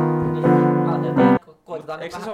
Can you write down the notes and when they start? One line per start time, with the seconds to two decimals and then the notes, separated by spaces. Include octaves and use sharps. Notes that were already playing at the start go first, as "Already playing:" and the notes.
Already playing: D#3 B3 F4
0.44 D3 F3 B3
1.16 C3 G3 B3